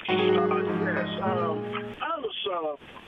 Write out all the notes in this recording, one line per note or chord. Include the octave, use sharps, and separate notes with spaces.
G#2 F#3 F#4
G#4
F#4
G#2 F3 G#3
D#5
A#2 G#3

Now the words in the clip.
Uh, yes. Um, I was, uh,